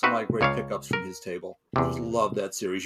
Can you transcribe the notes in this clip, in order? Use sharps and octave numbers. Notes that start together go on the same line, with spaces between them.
C4 D#4 F#4 B4 E5 F5
C#2 C#3 C#5 D5 F5
A#4
E2 C3